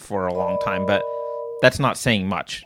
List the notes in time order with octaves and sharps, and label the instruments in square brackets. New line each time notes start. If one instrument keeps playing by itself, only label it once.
[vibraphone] A#4 D5 D#5 B5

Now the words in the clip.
for a long time, but that's not saying much.